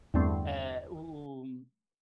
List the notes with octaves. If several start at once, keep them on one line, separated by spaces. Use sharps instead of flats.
E2 G2 D3 G3 A3 C4